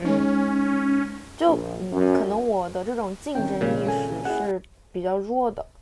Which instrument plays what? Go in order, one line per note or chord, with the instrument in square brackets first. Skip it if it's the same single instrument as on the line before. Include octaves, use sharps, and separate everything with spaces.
[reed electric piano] G#3 D#4 [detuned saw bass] C#4
[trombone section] A#1
F#2
[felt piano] C3 D#3 [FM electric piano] C#4 G5
[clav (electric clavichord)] A#2 C#3 [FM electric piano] F3 G#3 A#3
[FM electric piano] C#4 A4 G#5
[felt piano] E4 G#4 [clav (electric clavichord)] F#5